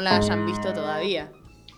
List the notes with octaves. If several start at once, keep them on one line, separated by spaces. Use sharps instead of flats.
G#2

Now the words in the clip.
la hayan visto todavía.